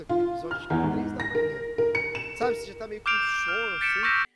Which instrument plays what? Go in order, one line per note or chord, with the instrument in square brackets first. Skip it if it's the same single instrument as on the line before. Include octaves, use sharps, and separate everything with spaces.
[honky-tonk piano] F4
F6
E2
G#2
A#6
A#4
A#4
C#7
E7
A#4
[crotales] D6 F6 G6 C7 D7 F7
F6
G6 A6 B6 C#7 D7 E7
C#6 E6 G6 A#6 B6 E7